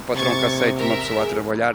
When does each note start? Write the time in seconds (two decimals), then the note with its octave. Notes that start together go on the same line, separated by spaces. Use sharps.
0.15 C3 C#6 G#6 A6
0.76 A#4 E5
1.16 G#4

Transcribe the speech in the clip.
patrão que aceita uma pessoa a trabalhar